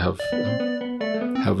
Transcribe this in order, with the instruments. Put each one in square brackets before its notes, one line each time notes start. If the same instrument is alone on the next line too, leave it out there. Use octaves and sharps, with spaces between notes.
[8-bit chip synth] D5
[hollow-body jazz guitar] B3
C4
B3
B3
[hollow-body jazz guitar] A3 [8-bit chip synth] D5
[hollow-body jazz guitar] A3
B3
[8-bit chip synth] C4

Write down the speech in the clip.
have uh, have